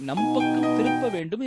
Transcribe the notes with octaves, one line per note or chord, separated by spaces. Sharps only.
B2 B3 D#4 G#5
G5
D#5
G5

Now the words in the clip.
நம் பக்கம் திருப்ப வேண்டும்